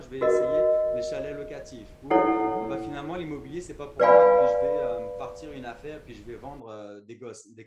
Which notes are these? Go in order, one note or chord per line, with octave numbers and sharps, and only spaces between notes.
F#4 A#4 D#5
E4 A4 C#5 F#5
B4 D5 F5 G#5 B5